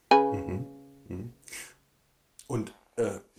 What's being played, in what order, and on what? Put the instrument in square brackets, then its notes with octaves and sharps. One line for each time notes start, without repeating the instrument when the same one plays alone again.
[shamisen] C#3 B4 G#5